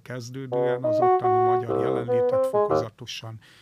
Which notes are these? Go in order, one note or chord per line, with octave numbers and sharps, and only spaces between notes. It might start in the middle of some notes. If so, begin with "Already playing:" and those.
B2
D#4
F#4
F#4
C2
B3
C4
G#3
D#2